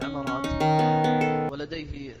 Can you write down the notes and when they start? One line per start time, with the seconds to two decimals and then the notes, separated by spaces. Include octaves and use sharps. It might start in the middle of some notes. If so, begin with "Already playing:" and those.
0.01 C#4
0.27 C#4
0.44 D#4
0.60 D#3
0.79 B3
1.04 B3
1.21 A4